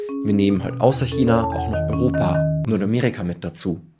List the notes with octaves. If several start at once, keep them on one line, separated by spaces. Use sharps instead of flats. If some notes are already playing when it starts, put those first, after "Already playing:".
Already playing: G#4
C#4
C#4
B2
B2
E2
C#4 A4
C#5
E2
A5
E2
F#5
D#3 D#5
C#4
D#3 D#5
D#3 D#5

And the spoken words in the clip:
wir nehmen halt außer China auch noch Europa und Nordamerika mit dazu.